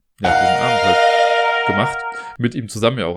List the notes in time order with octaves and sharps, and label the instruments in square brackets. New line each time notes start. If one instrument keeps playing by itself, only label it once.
[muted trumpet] A#4 [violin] D#5 F5 [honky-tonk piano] F#5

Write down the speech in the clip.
ja, diesen Abend halt gemacht. Mit ihm zusammen ja auch.